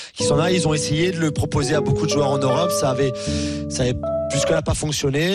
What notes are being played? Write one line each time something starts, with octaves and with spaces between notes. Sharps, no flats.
G#2 E3 A3 D4 B4
F#4
G#2 G#3 B3 G#4
D5
D5
E2 D3 A3 D4
E5
C#5
D5